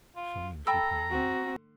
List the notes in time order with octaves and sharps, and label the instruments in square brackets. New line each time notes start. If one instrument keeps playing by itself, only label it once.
[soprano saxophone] F4
[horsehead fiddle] A4 [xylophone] G5 B5 E6 [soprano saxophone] A#5
[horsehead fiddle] C4 F#4